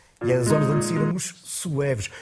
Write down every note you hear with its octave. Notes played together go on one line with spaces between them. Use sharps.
A#2
G#3 D#4
A#2
G#3